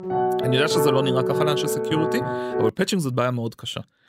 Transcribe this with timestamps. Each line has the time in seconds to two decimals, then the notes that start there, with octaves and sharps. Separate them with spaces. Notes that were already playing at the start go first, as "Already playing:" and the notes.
Already playing: F#3
0.10 B2 F#5
0.40 A3 E5
0.70 B2 A4
1.01 F#3
1.31 B2
1.61 A3
1.90 B2
2.21 B2
2.50 A3 F#4